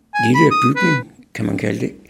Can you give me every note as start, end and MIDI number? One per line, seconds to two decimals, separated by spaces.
0.14 0.27 80
0.35 0.46 83
0.51 0.68 87
0.76 0.97 71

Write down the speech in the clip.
lille bygning, kan man kalde det,